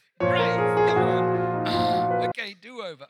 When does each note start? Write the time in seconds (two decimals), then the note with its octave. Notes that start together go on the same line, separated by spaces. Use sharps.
0.20 A#2 F3 C#5
0.39 A#4
0.58 G#4
0.77 G#4
0.89 G#4
0.96 A#2 F3 F#4
1.34 F4
1.54 D#4
1.73 A#2 F3 F4
1.92 F#4
2.11 B4